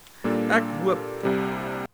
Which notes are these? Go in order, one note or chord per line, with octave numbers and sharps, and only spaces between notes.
A#2 G3 A#3 D4 A4
C2 C3 G3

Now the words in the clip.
Ek hoop